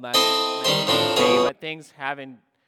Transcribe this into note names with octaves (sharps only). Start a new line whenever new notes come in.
C4 E4 A4 D#5 C6 D#6
D#3 G3 G4 C5
A2 F3 C4 D4
F2 B2 G#4 C#5